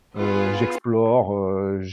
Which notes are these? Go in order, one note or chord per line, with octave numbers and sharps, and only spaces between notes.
B3 F4 G#4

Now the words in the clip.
j'explore